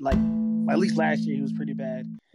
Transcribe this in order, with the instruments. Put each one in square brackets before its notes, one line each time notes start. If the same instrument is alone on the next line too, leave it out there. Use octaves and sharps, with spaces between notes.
[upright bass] E3 A3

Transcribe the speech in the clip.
Like at least last year he was pretty bad.